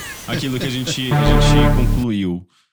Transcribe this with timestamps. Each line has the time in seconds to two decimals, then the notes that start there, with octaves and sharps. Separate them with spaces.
1.11 D3
1.26 D1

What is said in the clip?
aquilo que a gente, a gente concluiu.